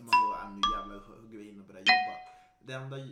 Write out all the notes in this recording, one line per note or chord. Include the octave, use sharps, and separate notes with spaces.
B5
D6
F#5 A#6 D#7 G7